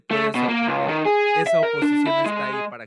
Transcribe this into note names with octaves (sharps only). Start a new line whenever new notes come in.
A3
B2
A#3
C#2
D#3
G#4
E5
A#4
D4
E4
G#3